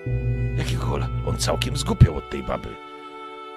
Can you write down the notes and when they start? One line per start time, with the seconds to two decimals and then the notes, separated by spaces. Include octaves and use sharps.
0.06 A#1 B2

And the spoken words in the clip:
Jakiego Ola? On całkiem zgupiał od tej baby.